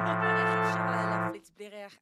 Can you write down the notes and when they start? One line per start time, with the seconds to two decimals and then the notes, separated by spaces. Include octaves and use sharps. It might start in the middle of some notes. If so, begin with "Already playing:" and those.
Already playing: A2 F3
0.21 A4 A5